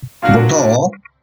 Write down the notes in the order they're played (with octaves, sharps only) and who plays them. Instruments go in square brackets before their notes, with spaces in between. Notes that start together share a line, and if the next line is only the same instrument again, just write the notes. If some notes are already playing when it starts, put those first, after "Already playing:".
[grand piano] A#2 F#3 D4 F#4 [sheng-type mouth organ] F5